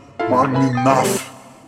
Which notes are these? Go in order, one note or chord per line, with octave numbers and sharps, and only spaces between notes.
E4 F4 A4 F5
G#2
A#4 B4 E5 G#5 B5
G5 D#6 A6
D3 G3 C5
B2 G3 A3 G4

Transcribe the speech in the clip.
Magninaf,